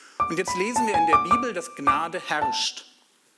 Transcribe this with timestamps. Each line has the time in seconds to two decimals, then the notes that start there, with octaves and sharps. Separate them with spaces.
0.20 D6
0.48 B5
0.76 A5
0.94 G#5
1.13 D6
1.31 D6
1.87 D6
2.42 A5